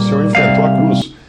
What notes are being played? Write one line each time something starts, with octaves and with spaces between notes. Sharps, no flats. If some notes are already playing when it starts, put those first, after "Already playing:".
Already playing: A#2 G3 A#3
C3 G3 F5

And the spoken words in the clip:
Senhor enfrentou a cruz.